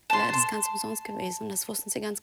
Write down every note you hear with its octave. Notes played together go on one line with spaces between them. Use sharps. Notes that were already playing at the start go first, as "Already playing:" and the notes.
A5 C6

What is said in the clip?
wäre das mhm. ganz umsonst gewesen. Und das wussten sie ganz